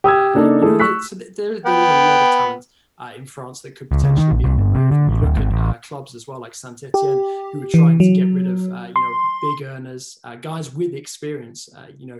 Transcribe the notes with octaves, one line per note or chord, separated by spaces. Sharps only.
G4 D#6 E6 G#6
C#3 A#3 D4 D#4 A4
A3 E4 G#4 A4
C#6 E6 F#6 B6
B3 G5
C#2
C#2
D#3
A#1
C2
G1
C3
D3
A1
D1
G#1
A1
G4
E3
F#3
C6